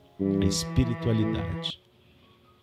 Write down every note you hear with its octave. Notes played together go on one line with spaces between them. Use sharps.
G2 E3
A2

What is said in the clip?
a espiritualidade.